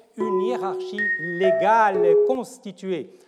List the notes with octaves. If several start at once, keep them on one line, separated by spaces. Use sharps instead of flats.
F#4
A#6
E5
G#4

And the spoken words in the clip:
une hiérarchie légale constituée,